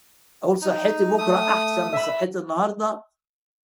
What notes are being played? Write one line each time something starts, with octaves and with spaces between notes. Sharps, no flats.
D#4
A3 D#6
E5 B5